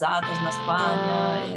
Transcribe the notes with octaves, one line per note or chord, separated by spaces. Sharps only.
C2 A3 A4 C5
A#2 F#3 G3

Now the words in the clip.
datas na Espanha,